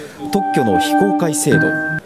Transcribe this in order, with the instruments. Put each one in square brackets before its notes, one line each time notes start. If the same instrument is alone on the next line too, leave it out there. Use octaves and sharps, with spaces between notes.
[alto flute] D4 [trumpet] G5
[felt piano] D#3 [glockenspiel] G6